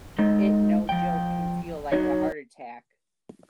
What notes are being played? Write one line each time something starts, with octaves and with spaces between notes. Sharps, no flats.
G#3 D#4 A4
F3 G5
F#3 D#4 F#4 C#5